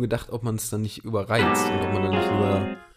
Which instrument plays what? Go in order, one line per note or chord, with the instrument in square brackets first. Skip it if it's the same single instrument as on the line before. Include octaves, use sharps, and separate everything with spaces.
[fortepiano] G#2 B2 [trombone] F#3 [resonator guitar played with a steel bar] A#3 G4 [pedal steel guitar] D#4 A4 B4
[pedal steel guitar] G#3 C4 [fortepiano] F4 G#4